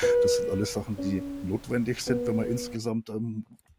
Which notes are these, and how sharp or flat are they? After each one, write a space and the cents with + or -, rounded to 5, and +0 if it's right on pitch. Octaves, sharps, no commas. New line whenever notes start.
B4 -35
C#4 +25
B3 -25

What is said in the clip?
Das sind alles Sachen, die notwendig sind, wenn man insgesamt ähm,